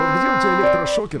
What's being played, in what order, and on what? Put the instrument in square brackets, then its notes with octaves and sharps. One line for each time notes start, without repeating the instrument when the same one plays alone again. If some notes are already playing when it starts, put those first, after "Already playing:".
Already playing: [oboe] C4 [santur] B4
[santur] D5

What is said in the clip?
Вот где у тебя электрошокер?